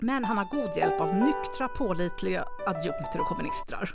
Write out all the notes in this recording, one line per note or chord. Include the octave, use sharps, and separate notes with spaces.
A5
D5
G4
A4
B4
D5
E5
E5
A5
B5
B5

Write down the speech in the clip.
Men han har god hjälp av nyktra, pålitliga adjunkter och kommunistrar.